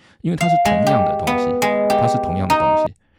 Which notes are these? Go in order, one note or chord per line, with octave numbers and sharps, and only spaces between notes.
F5
G#3
G4
B3
G#3
G4
D#4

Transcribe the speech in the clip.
因为它是同样的东西，它是同样的东西，